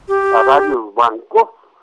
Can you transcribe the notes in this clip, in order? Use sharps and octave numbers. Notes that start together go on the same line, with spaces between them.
G4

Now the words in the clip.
a varios bancos,